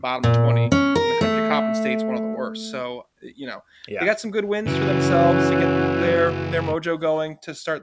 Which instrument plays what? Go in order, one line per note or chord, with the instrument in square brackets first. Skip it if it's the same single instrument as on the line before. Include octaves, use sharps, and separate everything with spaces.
[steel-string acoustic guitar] A#2
C#4
A#4
A3
[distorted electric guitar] F#2 C#3 [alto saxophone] E3 [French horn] C#4 [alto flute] F#4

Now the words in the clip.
bottom 20 in the country. Coppin State's one of the worst. So, you know, yeah. they got some good wins for themselves to get their their mojo going to start